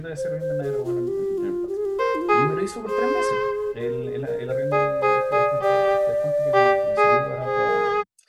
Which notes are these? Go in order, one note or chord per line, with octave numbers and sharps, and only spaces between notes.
C5
C5
G#4
F4
G4
F4
G4
G#4
G4
A#4 C5
D#4
F4
G#4
G4
G#4 C5
A#4
G#4
A#4
C5
G#4 D5
G#4 C5
G#4 D5
G4 D5
G4
G#4
G#4 C5
A#4